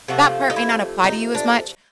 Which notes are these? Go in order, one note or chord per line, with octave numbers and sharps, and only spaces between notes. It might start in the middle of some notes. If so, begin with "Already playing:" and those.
C3 F3 A3 F#4
D#4
E4
D#4
D4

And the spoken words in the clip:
that part may not apply to you as much.